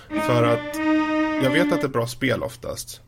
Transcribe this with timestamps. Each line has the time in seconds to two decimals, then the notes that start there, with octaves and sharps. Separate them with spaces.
0.15 D#4
0.47 D4
0.79 D#4
1.43 D4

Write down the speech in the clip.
för att jag vet att det är bra spel oftast.